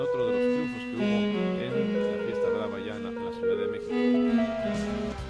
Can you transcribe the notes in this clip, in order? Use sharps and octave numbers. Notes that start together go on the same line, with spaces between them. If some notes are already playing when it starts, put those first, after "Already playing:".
Already playing: B4
B3
G#3
F#3
G#3 A#4
B4
A#4
B4
A#3 A#4
A#4
A#4
G#4
B3 G#4
E5
A#3
E5
G#3